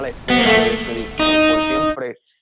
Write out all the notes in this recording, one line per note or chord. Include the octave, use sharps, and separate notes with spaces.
B3
A#3
A3
D#4